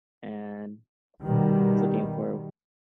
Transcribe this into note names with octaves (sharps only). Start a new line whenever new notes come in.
B2 D#3 G3